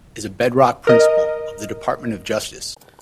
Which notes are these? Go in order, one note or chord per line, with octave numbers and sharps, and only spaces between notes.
A#4 D#5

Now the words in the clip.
is a bedrock principle of the Department of Justice.